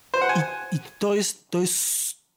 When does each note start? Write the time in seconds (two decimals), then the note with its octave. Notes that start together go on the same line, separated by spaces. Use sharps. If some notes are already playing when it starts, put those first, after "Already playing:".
0.14 C5
0.21 F#5
0.29 G#5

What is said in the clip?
I, i to, jest, to jest